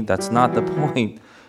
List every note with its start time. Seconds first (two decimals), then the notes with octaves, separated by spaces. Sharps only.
0.18 G3
0.35 E3
0.52 F#3
0.77 E3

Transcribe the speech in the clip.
That's not the point.